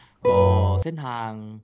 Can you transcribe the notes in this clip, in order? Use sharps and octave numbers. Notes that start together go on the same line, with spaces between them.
F#2 B4